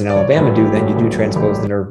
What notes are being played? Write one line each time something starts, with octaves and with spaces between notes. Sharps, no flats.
D5
A1 C#5
G2 F#3 A3 C#4 B4
A1 G4
G2 F#3 A3 C#4
A1
G2 F#3 A3 C#4
A1 G4